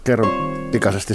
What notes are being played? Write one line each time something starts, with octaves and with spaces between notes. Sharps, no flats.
G3 C4 F4 C5 C#5
D#3 C4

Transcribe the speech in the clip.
kerron pikaisesti